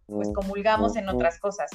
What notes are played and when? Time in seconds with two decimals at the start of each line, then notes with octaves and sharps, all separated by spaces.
0.11 G#2
0.78 G#2
1.11 B2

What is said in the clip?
pues comulgamos en otras cosas,